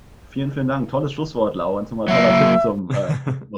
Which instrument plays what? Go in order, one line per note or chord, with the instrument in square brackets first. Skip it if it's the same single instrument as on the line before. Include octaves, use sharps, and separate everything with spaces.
[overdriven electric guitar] F#3 A#3 [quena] E5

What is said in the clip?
Vielen, vielen Dank. Tolles Schlusswort, Laurenz. Nochmal toller Tipp zum, äh,